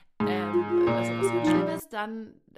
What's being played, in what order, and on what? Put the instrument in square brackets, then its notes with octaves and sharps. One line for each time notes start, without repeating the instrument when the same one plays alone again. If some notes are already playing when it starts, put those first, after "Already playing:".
[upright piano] G#2
[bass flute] F4
F4
[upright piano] A#2
[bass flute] G4
F4
[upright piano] F3 [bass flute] D#4
[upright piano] G3